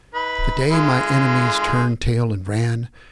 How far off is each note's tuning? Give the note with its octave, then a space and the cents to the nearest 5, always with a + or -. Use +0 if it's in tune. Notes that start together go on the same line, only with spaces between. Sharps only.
D#4 +40 B4 +0
D3 +20 G#3 +5 F4 -35